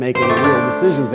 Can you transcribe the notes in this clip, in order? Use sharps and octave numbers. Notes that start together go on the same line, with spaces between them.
C5
G4
A3
G4
D4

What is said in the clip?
make any real decisions